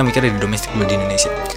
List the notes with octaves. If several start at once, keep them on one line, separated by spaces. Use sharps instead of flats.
A4
B3
B4
F4
A3
D5
A3
D4
G#3
G4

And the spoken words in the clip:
mikirnya di domestik dulu di Indonesia.